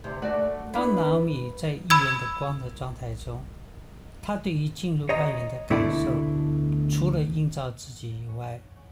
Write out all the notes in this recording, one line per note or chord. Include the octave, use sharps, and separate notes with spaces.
D2 C3
A3 F#4 D5
B3 D4 E4
B5 E6 G#6
C#5 D#5 A#5
D2 B2 D3 A3 E4 D5